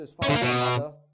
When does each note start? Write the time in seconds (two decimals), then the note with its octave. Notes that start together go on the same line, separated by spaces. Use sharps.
0.22 C#4
0.29 D3
0.35 A#3
0.42 B2